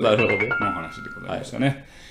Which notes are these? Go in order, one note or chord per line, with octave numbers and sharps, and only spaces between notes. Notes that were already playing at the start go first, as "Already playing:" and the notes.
E7
C7
C#7
F6
E6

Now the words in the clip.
いうなるほどね。のお話でございましたね、